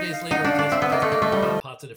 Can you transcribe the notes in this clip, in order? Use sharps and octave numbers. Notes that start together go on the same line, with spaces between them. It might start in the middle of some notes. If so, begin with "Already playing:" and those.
Already playing: D#4
F5
D#4 F#5
D4
F5
D4
C4 E5
B3
A#3 D#5
A3
A#3
A3
G3
F3